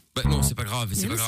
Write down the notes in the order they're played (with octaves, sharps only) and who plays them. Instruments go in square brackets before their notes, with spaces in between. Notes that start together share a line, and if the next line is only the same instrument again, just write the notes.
[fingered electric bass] C#2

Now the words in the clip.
Bah non, c'est pas grave, Mais c'est pas non, grave.